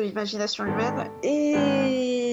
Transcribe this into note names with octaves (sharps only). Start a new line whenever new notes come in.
G#2 D#3 G#3 B3 D4 A4
G#2 D#3 G#3 B3 D4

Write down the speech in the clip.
l'imagination humaine. Et